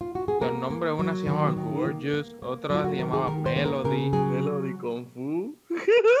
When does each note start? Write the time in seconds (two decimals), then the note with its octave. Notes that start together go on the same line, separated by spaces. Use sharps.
0.01 F4
0.15 F#4
0.28 G#4
0.41 A#3 A#4
0.70 A#3
0.99 F#3
1.27 D#3
1.57 D#3
1.85 A#3
2.13 A#3
2.42 A#3
2.70 F#3
2.75 F4
2.84 F#4
2.99 D#3 A#4
3.13 G#4
3.27 D#3 A#4
3.46 C5
3.56 A#3
3.65 A#4
3.84 C#3 A#4
4.13 F#3 G#4